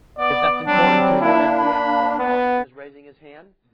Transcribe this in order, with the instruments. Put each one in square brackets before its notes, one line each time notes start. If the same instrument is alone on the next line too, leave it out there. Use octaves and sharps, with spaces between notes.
[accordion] B3 [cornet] D5
[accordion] F#3 G3 C4 [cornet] D4
[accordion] A#3 D4 [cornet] E4
[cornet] B5
B3